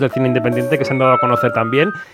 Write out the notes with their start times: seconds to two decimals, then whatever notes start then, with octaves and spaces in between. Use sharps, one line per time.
0.13 E5
0.26 D#4
0.52 C#5
0.72 G4
0.87 C#7
1.04 E6
1.19 D5
1.38 F6
1.54 D#6
1.80 G6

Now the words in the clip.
del cine independiente que se han dado a conocer también